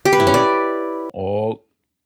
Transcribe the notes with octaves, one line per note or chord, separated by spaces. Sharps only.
G4
B4
E4
C#4
D5